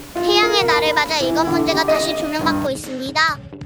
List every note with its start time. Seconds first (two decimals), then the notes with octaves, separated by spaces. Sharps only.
0.15 F4
0.43 A#4
0.70 B5
1.21 E3
1.47 D3
1.69 G4
1.88 D#5
2.41 G2